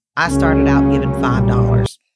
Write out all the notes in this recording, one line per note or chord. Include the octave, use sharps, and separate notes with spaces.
C#2 C#3 F#3 A#3 C#4
B1 A#2 G3